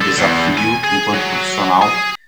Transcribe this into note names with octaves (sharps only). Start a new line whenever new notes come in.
D3 A4
E2
G#5
G#4
F#3
G#4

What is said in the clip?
desafio enquanto profissional.